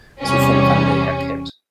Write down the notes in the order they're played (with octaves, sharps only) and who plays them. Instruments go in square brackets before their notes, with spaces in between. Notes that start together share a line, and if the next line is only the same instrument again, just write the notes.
[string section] E2 C3 E3 G3 C#4